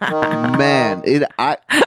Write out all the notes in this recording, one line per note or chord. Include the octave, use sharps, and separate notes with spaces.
D#3